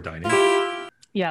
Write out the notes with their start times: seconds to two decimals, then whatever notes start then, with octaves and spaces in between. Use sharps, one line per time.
0.24 F4
0.28 E4
0.32 G4